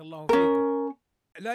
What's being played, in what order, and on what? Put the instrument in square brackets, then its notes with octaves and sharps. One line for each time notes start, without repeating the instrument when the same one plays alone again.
[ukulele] C#4 A#4